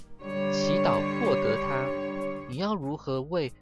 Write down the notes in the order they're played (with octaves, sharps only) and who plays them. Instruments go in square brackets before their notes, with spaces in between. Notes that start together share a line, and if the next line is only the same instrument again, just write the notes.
[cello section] D3 G3 C#5